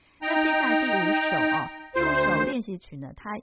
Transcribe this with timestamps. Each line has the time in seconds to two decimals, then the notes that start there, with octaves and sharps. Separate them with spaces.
0.22 D#4 G5 A#5
1.95 D2 C5